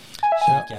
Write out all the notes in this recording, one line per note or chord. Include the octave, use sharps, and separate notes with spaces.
G#5
E5
G#5